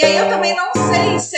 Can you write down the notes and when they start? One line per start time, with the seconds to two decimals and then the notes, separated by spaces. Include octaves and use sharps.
0.03 G3 D5 D#5
0.75 G#2 B2 D3